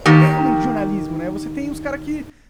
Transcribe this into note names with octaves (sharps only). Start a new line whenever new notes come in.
D#3 A#3 G4